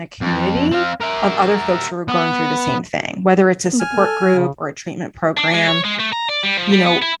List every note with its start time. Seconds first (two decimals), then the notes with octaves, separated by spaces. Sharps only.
0.21 F2
0.72 C4 F5
1.01 A#4 E5
2.08 B3
3.80 G#5 F6
3.94 A4
4.25 F#3
4.36 C#3
5.37 D4
5.54 G#3
5.67 C#5
5.84 G#3
5.99 A3
6.12 A#5
6.29 D5
6.43 G3
6.57 F3
6.72 G3
6.86 B3
7.02 E4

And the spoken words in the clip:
a community of other folks who are going through the same thing whether it's a mm-hmm. support mm-hmm. group or a treatment program you know